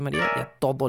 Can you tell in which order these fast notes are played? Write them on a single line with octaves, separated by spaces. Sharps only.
D5 C#5 A#4 E5 G#5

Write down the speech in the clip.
y María, ya todo